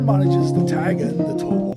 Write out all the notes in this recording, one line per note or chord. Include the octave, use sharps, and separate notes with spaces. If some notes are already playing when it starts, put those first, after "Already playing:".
Already playing: C#3
C#4
F4
D#4
F3
D#4
F3
A#3
D#4
F4
G3